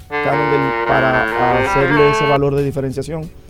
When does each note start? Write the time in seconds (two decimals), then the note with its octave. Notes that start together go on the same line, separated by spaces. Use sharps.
0.12 D3
0.31 A#2
0.86 A#2
0.91 A2
1.12 A2
1.32 A#2
1.52 C3
1.67 G3
1.82 F3
1.91 A#3
1.97 A3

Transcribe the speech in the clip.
Cannondale, para hacerle ese valor de diferenciación,